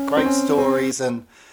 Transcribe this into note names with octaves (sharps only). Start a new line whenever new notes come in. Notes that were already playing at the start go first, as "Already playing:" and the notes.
Already playing: C#4
C4
C#4
C4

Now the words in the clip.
Great stories, and